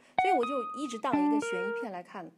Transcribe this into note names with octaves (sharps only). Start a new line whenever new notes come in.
F#5
D#6
D4
A#4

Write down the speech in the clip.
所以我就一直当一个悬疑片来看。